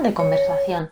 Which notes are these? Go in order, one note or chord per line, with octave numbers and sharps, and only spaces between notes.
C#5